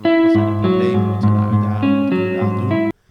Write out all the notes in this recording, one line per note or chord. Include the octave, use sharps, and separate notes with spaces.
E4
G#2
F#3
G#2
G#2
G#2
C#4
F#3
G#2
E4